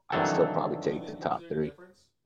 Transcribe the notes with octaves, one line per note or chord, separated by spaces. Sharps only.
G2 C3 D#3 E3 F#3 A4